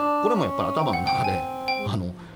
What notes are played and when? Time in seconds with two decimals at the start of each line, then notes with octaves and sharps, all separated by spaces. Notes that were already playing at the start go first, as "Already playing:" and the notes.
Already playing: D4
0.35 C#4
0.79 C4 G5
0.93 F#5
1.07 G5
1.24 G#5
1.68 G5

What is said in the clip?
これもやっぱり頭の中で、あの、